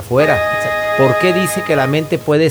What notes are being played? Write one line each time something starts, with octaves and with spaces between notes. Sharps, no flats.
G#4 D#5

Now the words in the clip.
afuera. Exacto. ¿Por qué dice que la mente puede